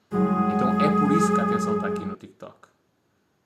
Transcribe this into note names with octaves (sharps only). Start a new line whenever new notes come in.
F#1 F#3 G#3 G#4